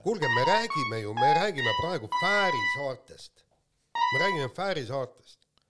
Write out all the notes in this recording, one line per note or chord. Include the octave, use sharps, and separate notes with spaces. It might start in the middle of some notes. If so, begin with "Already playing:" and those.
A#5
B5
A#5
C#6
G#5
A#5
B5
B5
A#5
B5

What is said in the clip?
kuulge, me räägime ju, me räägime praegu Fääri saartest. me räägime Fääri saartest.